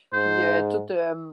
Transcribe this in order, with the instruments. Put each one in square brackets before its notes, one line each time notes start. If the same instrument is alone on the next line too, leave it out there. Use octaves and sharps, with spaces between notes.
[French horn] G#2 [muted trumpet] C5